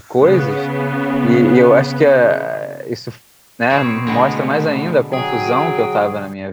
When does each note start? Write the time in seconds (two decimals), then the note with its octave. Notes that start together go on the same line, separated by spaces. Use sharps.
0.21 C#3 B3
3.70 B2 C4 C#5
4.07 D3 G#3 A3 B3 C4
5.13 F#3 G#4 G5